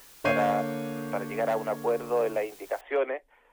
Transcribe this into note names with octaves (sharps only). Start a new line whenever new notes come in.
D3 A#3 C#5 G6 C7 D#7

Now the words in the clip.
para, para llegar a un acuerdo en las indicaciones,